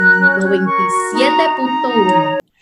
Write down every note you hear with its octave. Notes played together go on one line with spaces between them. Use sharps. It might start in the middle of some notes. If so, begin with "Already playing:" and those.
Already playing: A#4 F#6
C#4
C#4
A#4 C#6
F#4
D#4 A#5
D#4
D#4 A#5
D#4
C#5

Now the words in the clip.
97.1.